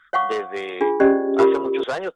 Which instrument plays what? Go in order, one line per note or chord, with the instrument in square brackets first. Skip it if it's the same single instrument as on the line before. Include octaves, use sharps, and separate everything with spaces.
[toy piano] C#5 F5 F#5 C#6 D6
D4 F4 G#4
C#4 G4 C5 D5 D#5
F4 G4 A#4 B5